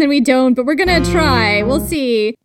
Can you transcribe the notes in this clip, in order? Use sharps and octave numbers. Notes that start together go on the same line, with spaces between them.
B1 E2 A2 F3
G2
C2 G#3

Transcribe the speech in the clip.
then we don't, but we're going to try. We'll see.